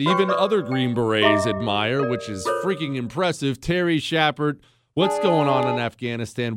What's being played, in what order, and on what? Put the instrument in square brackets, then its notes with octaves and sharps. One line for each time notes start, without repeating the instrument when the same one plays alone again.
[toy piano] F#4 B4 C#5 G5 C#6
B4 D5 C#6 D#6
G5
G4 D#5 E5 A#5 D6
A#4 D5
F4 A4 A#4 C5 C#5
[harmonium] D4 G#4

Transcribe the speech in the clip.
even other Green Berets admire, which is freaking impressive, Terry Schappert. What's going on in Afghanistan?